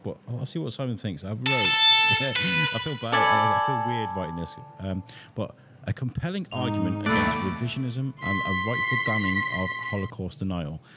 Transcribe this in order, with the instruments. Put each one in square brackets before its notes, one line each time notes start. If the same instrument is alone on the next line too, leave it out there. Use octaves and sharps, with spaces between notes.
[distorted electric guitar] A4
A4
B4
[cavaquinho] A4 D5 G#5 B5
[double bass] G#2 D#4 [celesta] F7
[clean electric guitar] D#2 D5 [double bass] C3 [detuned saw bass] A3 [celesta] B5 E6 F#6
[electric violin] C6 B6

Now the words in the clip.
But I'll see what Simon thinks. I've wrote. I feel bad. I, I feel weird writing this. Um, but a compelling argument against revisionism and a rightful damning of Holocaust denial.